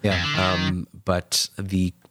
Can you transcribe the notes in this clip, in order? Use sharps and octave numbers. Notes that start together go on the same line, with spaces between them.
F2
D3
D#3